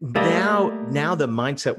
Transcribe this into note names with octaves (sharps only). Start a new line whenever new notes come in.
G3 A3 A#3 D#5